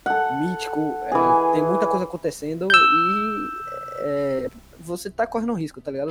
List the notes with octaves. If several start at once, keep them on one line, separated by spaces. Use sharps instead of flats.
A4 F#5
E3 G#4
E6 G6